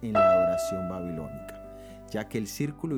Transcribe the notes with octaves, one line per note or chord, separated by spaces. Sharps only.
E5 E6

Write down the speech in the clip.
en la adoración babilónica ya que el círculo